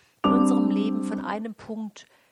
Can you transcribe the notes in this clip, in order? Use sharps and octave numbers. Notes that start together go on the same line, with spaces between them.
G3 C4 D4 D6 F7